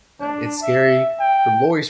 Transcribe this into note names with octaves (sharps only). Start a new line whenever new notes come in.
D4
E5
G5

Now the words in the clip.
Yeah. it's scary from Laurie's